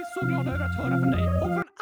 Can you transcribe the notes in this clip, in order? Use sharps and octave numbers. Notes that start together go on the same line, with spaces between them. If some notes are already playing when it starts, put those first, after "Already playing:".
Already playing: F5
C3 F3
F2
C3 F3
F5
F2 D#5
C#5
D#5
F3 F5